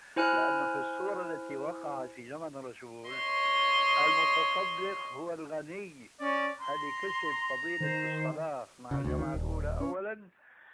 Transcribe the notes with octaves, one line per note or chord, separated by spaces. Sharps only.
E4 C5 G#5 F6 F#6
C#5 D#5 C6
C#4 D5
A#5 C6
D#3 C5
C#3
D2
D#3
D#1
C#4